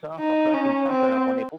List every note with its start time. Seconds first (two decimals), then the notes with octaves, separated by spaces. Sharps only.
0.20 D#4
0.54 C#4
0.89 C4